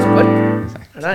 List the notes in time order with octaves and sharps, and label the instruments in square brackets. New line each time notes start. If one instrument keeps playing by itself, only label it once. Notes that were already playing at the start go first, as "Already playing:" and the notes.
Already playing: [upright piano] A2 G3 B3 D4